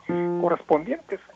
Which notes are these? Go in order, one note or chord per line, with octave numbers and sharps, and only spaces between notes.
F3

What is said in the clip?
correspondientes.